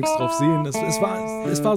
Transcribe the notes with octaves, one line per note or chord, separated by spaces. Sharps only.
D#4
E4
A3
D3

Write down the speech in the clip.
nichts drauf sehen. Es, es, war, es war